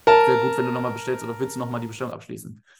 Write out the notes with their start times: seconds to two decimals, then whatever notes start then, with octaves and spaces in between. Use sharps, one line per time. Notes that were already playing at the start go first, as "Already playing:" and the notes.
0.07 A#4 A5